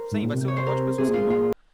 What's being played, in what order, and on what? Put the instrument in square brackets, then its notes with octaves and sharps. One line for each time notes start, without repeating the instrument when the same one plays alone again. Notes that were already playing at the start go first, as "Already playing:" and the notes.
Already playing: [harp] A#4 C5
[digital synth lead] G#2
A#2
C3
[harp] C#5
C5
A#4
[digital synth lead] C3 [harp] G#4
[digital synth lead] A#2
[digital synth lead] G#2 [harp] F4
[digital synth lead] A#2 [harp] F4